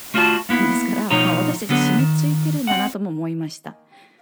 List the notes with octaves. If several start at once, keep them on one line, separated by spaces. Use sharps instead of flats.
A3 F4 F#4 C5 D5 A5
A#3 B3 E4
B2 F3 A3 D#4 C#5 A#5
D3 F#3 B3 A4
D#3
C4 F#5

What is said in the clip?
ですから、まあ、私たち染みついてるんだなとも思いました。